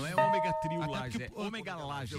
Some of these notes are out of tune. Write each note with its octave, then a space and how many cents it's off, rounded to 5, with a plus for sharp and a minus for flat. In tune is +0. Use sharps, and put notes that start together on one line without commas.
D#5 +15 A#5 -45